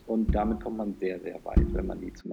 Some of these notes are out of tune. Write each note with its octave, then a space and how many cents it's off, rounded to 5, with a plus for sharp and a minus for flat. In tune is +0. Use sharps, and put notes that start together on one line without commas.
F4 -5
F4 -15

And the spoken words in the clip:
und damit kommt man sehr, sehr weit, wenn man die zum